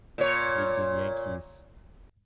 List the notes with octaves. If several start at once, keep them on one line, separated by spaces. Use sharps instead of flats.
A#2 C#5